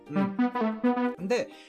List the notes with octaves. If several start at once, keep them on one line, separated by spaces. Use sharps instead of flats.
G3
B3
B3
A3
B3
B3